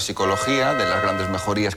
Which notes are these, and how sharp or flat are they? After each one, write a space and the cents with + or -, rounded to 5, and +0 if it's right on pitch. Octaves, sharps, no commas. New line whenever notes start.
C5 -15 E5 -45